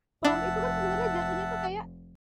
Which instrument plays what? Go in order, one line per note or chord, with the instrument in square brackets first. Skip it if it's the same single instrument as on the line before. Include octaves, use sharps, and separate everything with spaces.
[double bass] F1 [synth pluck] D4 [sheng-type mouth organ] E5 F#5 A5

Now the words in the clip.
prom itu kan sebenarnya jatuhnya tuh kayak